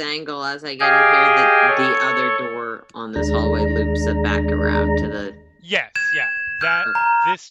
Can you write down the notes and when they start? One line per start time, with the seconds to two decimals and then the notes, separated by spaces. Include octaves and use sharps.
0.80 G4 G#4 D#5 F5 G5 G#5
1.67 A4 C#5
3.16 D#2 G#3 D4 A#5
5.95 G#6 E7
6.61 F6 G6
6.95 A#5